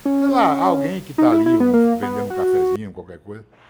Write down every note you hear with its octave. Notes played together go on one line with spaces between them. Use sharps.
C#4
D#4
E4
E4
B3
A#3
B3
F#4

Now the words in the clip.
sei lá, alguém que está ali um, vendendo um cafezinho, qualquer coisa.